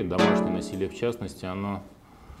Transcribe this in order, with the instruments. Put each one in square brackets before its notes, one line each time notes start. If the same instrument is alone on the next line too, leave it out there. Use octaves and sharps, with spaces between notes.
[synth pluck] F#3 A3 D4 E4 G#4 D5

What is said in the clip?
и домашнее насилие в частности, оно